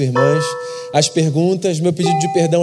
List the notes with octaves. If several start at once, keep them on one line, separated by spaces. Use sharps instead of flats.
B4 A#5 B5 C#6 E6 A6
G4 G5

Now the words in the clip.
e irmãs, as perguntas, meu pedido de perdão